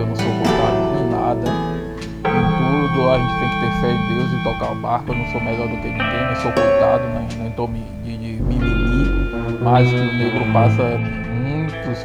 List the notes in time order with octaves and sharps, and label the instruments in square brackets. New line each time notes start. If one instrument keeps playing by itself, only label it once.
[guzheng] G3 F#5
[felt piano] B1 E2 [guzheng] E4 G4 A4
[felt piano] F#3
F#3
[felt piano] E2 [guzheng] G#4
[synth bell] D#3 E3 G3 [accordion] G5 C#6
[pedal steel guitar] C4 D5 E5
[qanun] C#5
[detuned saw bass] F#1
A#2
B2
A2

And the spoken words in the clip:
eu não sou coitado em nada. Em tudo a gente tem que ter fé em Deus e tocar o barco. Eu não sou melhor do que ninguém, nem sou coitado, nem, nem tô de, de mimimi, mas que o negro passa muitos